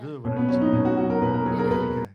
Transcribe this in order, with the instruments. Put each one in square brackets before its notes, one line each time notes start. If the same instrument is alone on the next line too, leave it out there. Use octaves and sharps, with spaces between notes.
[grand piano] B2 C#4
B3
F#3 C#4
D#4
B2 C#4
F#4
F#3 F#4
A#4
B2 B4
A#4
F#3 G#4
A#4
B2 B4